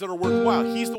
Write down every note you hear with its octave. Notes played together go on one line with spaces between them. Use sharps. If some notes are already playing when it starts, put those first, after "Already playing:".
A#3 G4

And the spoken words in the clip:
that are worthwhile. He's the